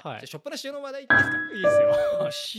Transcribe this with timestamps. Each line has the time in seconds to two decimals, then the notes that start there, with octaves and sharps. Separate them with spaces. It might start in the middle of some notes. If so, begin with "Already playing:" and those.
1.10 G#6
1.64 D5